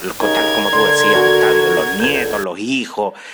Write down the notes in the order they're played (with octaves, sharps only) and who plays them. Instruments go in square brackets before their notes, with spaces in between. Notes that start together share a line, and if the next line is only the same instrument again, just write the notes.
[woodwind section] C#3 G3 D#4 [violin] A#4 G#6
[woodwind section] D3 [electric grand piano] C6
[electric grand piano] F#4
[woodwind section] C#2 D3 [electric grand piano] G6 G#6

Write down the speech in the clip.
tal como tú decías, Octavio, los nietos, los hijos,